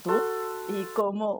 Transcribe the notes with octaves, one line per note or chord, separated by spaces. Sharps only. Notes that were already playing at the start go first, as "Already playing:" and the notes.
F#4 A4 C6